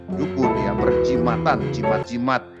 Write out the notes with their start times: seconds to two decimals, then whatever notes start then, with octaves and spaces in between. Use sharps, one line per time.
0.08 F#2 F#3
0.43 C#2 B2 F#3 E4 A4
0.78 E2 E3 F#4 B4
1.14 E2 E3
1.48 E2 C#3 F#3
1.83 C#3 F#3 A4 C#5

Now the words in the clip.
dukun ya, perjimatan, jimat-jimat